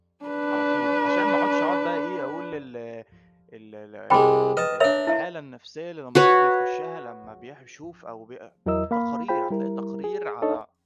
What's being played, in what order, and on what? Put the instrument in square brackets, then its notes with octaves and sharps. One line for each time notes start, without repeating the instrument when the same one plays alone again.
[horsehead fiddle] D4 B4
[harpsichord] C2 G#3 [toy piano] G5 B5 D6
[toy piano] B4 [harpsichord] D#5 A5
[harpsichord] D4 A#5 [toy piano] A#4 C#5 E5
[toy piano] E4 E5
[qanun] F#4 B4 C#5
[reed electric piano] E2 F#3 E4 A#4 D#5 E6
A#3 F5 B5
F4 G#4 C5 G5 B5
G3 E4 A#4
G#4
D4 D#4 A4 C#5 D#5